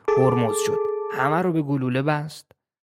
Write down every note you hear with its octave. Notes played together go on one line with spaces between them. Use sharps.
G#4 A4 A5 D6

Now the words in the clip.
هرمز شد. همه رو به گلوله بست